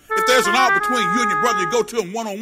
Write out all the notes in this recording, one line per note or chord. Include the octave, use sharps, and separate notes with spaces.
A4
F4
F#4
G4
G#4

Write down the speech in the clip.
If there's an ought between you and your brother, you go to him one on